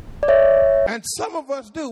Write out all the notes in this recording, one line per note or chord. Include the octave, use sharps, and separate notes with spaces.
D5
C#5 E5